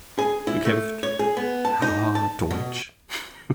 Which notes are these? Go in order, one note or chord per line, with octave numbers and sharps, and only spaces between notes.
G#4
E4
A3
C#5
G#4
B3
A5
D#4
A5
B2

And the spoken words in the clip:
gekämpft. Ja, Deutsch.